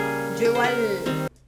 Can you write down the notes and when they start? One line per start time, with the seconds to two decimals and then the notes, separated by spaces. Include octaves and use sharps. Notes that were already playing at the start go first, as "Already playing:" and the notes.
Already playing: C#3 G3 A#3 G#4
0.45 A#4
0.55 C5
0.64 A#4
1.06 D#3 G3 C4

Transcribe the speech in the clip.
yo igual